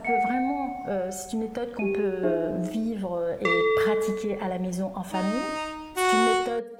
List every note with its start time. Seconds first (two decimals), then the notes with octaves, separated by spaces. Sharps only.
0.05 F#5 C#7
1.79 G4 D#7
2.23 D#4 G#4 C5 E5
3.45 A4
5.13 D#4
5.97 F#4